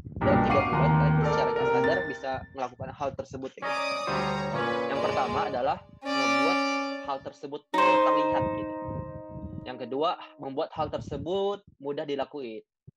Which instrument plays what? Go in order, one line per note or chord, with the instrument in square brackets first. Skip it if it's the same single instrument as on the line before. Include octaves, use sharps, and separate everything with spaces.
[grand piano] B1 G2 A#2
F5 F#5 C#6 D6 C7 D#7
D1 D#2 A#5 C6
A4 A#4 D5
C3 A#4
A6
[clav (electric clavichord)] C#4 D#5 A#5 [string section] D5 D6 D#6
[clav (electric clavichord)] D2 G3 C5 [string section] C#5 A#5
[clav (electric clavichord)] A#2 C#4 [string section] B4
[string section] G#3 D5
[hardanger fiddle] C#4 D5
[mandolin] D#4 C5